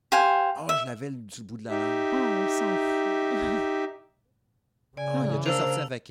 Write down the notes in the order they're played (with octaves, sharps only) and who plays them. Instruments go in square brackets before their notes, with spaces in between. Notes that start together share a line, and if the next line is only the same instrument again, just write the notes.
[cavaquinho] G4 C5 F5 G#5
E5
[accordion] D#4 G4 E5
[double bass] C#3 [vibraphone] D5 [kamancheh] G#5
[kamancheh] A#3 D4 [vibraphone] C5 [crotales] E6 F7